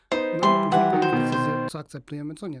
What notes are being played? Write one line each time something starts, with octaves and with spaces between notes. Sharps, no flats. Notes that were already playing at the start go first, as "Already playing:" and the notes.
B3 D#4 C5
E3 G3 C6
E3 G3 F#5
D#3 F#3
C5
B2 D#3
C5